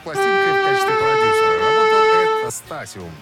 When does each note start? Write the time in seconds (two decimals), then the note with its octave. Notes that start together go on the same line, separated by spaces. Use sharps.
0.16 G4
0.88 A4
1.61 A4